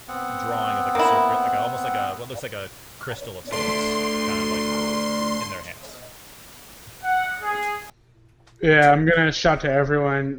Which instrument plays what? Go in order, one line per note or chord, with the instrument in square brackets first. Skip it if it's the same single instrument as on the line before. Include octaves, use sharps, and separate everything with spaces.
[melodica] B3 C4 F#5
[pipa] A#3 E4
[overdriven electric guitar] A3 D4 [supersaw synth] C6
[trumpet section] F#5
G#4